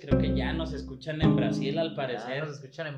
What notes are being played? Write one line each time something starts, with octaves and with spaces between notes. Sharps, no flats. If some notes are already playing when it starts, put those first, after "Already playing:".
C2 F#3 C4
C3 D#3 G#3 D4